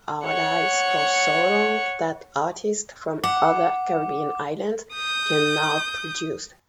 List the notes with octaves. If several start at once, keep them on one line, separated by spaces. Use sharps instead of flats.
C#5 F#5
F#5 D6
D#6 G6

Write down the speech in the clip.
our lives for so long that artists from other Caribbean islands can now produce